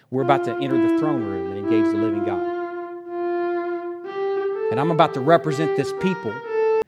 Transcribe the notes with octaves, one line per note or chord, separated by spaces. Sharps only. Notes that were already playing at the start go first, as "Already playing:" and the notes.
F4
E4
G4
E4
F4
F4
G4
A4
G4
G4
A#4
A4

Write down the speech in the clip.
We're about to enter the throne room and engage the living God. And I'm about to represent this people